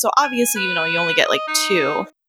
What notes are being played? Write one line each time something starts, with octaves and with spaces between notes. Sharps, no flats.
G#5
B4
D#5
D#4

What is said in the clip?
so obviously, you know, you only get like two.